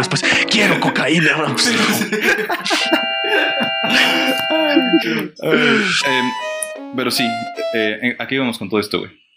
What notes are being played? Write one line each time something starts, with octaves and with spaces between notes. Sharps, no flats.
F#3
F2 B2 B3 C#4 E4
A#3 D#4 G#4 A4
E5 G5 F6
A5 B5
D#5
C#4
F5
E5